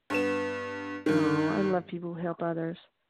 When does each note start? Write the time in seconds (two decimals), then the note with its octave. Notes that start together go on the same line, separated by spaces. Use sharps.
0.10 G2 B3 E7
1.06 G2 D#3